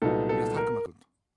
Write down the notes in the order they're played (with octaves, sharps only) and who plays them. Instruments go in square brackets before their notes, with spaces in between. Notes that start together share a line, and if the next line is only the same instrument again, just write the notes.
[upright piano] C2 A#2 F#3 B3 D#4 [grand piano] A4
[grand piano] A4
A#4